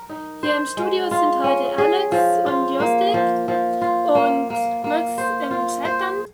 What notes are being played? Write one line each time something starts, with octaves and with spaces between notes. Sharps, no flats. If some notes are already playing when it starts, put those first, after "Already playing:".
Already playing: A#4
D#4
C5
G#3
F4
C#4
G#4
F3
F4
A#3
F3
F3
F4
A#3
A#3
A#3
C5
F4
C5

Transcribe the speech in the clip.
Hier im Studio sind heute Alex und Jostik und Max im Chat dann